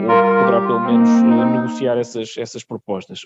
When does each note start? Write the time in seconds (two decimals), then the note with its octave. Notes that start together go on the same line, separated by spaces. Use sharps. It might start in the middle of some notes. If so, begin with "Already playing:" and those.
Already playing: G3
0.08 F4 A#4
0.23 F4 A#4
0.36 F4
0.44 G4
0.64 F4
0.84 A#3 C4
0.94 C4
0.99 D#4
1.13 C4
1.29 D#4
1.37 C4
1.44 D#4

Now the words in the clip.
ou poderá pelo menos negociar essas, essas propostas.